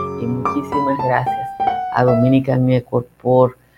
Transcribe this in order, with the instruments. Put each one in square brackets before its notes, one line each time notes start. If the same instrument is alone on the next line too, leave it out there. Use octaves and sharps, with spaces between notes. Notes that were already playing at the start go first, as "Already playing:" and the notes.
Already playing: [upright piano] F#2 C#3 F#3 D6
D6
B5
A5
G5
G5
F#5
E5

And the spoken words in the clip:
Y muchísimas gracias a Dominican Network por